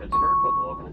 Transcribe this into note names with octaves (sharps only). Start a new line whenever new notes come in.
C#6